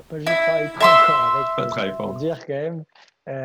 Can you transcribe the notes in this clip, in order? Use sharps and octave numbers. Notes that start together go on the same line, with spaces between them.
E4
E5 C6 E6